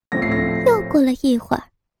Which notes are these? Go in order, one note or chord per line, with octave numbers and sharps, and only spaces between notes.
A2 F3 A3 C4 A#6
C7
A#6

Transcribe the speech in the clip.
又过了一会儿，